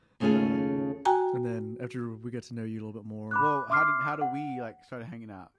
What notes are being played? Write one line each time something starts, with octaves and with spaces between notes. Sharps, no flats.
D#2 C#3 A3 C#4 F4 G#4
F#4 G5 G#5 A#5
B5 D6 F#6
E5 C6 D6 F6 C7
F#5